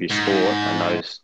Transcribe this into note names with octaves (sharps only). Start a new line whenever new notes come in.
G#2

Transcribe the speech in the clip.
your sport and those